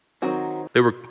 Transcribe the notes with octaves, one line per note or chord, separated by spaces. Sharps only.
D#3 F#3 C4 F#4